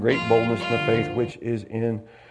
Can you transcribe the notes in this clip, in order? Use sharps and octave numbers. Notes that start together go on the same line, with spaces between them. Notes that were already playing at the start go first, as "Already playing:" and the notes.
Already playing: A#3
F2 F4
C4
G3
F3 F4
D3
D2
F3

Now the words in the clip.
great boldness in the faith which is in